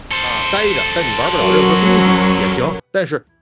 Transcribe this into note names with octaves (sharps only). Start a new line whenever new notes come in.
A4 C5
F#3 C#4 F#4 A#4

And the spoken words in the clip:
啊，待着，但你玩不了任何东西也行，但是